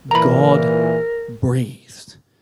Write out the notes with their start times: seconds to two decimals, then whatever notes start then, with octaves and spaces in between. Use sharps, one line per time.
0.11 A#2 E3 A#4 A#5 B5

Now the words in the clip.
God breathed.